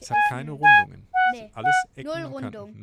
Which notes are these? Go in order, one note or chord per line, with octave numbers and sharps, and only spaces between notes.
G#5
G#5
F#5
F#5